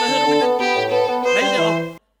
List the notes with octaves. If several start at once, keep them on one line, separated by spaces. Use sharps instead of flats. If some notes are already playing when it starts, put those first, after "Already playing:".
Already playing: A4
D3
D3
B3
B3 G4
A2
B3 A4
B3
B3 C5
G3
E3